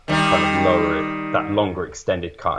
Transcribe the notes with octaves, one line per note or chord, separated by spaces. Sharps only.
D#3 G3 D#4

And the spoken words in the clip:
uh, kind of lower, that longer extended cut.